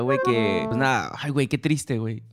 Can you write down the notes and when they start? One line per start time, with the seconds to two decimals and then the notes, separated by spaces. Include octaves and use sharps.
0.08 C#5
0.16 C5
0.24 F#4
0.31 A3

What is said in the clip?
güey, que... Pues nada, ay, güey, qué triste, güey.